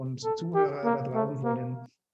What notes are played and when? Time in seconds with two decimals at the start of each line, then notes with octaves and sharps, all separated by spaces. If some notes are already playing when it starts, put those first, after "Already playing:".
0.24 A4
0.55 G4
0.84 A#3
1.14 A3
1.44 A#3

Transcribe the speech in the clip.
Und Zuhörer da draußen vor den